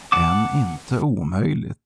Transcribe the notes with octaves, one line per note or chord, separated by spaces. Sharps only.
F#5 A5 D6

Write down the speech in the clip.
än inte omöjligt.